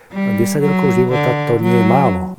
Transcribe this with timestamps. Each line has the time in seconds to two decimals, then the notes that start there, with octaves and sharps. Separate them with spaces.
0.12 G3
0.62 F#3
1.12 D3
1.62 F#3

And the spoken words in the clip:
10 rokov života to nie je málo.